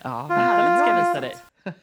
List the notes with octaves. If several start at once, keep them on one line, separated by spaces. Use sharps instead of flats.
F4